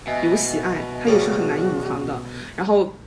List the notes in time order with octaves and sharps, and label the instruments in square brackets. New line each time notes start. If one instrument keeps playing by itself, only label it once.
[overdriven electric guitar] B2 [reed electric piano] D#5 E5 G#5
[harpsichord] C#3 G3 A#3 [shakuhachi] F#4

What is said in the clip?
有喜爱，它也是很难隐藏的。然后。